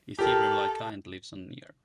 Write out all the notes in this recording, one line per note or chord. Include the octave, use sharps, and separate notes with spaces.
G4 A4 A#4